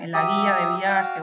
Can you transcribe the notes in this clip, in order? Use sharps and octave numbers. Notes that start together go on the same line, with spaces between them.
F#3 G4 E5 D#6
F#4 F5 G5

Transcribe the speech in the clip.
en la guía de viaje